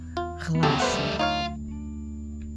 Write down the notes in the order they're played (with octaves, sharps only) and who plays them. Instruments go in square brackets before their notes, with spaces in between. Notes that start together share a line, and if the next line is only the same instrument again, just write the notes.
[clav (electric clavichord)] F4
[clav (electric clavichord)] A#1 G4 A4 [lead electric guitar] F2 F#3
[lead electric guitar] G3 A3 [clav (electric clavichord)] B4 C5 F#5
[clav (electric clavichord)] D#4 C#5 F5 [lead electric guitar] F4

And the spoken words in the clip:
relaxem.